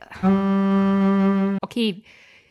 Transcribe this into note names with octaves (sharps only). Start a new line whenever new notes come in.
G3